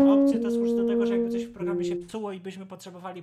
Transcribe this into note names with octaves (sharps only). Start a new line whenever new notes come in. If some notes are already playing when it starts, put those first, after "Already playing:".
Already playing: C#4
A#3
F3